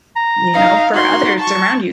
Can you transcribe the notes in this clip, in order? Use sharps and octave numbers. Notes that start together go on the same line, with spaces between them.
A#5
D#4 F5
D#4 F#4 C6
A5 C#6